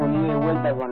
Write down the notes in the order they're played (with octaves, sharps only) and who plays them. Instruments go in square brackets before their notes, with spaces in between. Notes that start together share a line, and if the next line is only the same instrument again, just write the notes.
[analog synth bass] D3 [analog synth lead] A3
[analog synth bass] C3 [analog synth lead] G3
[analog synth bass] D3 [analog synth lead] A3
[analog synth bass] C3 [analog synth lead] A3
[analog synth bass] B2 [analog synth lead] B3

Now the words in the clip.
un ida y vuelta con